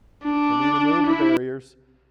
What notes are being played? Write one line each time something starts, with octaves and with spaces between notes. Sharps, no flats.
D4
E4